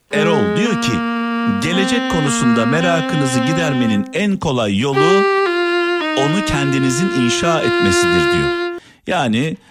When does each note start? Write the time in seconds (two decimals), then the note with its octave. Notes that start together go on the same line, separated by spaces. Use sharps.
0.12 G#3
0.65 A#3
1.72 C4
2.26 A#3
2.79 C4
4.93 G4
5.46 F4
6.01 D#4
6.54 F4
7.61 F4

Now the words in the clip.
Erol diyor ki gelecek konusunda merakınızı gidermenin en kolay yolu onu kendinizin inşa etmesidir diyor. Yani